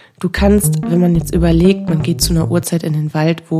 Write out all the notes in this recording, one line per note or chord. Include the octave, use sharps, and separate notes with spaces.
C#2
D#3
A#3
G1
C2
B1
G3
F#3
B2
A1
A#2